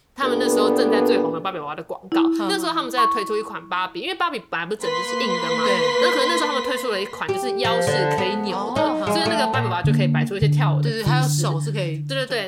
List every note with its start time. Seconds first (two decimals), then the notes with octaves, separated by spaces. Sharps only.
0.23 A#2 B3 D4 G4 A4 B4
2.12 E4
2.98 C#6
4.81 A#3 B4 C6 B6
7.29 G4
7.65 F3
7.87 D3
8.18 B3
8.76 D#4
9.07 G#3
9.25 A3
9.54 A#2
9.84 D3 A#3
10.42 D3
11.06 D3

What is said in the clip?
他们那时候正在最红的芭比娃娃的广告，那时候他们正在推出一款芭比，因为芭比本来不是整只是硬的嘛，对。然后可能那时候他们推出了一款就是腰是可以扭的，哦、所以那个芭比娃娃就可以摆出一些跳舞的姿势，对对，还有手是可以，对对对。